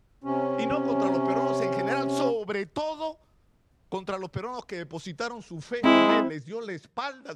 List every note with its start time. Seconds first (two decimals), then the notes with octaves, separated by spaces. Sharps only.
0.24 C3 C#4
5.84 G#3 C4 E4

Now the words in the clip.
Y no contra los peruanos en general, sobre todo contra los peruanos que depositaron su fe en él, les dio la espalda.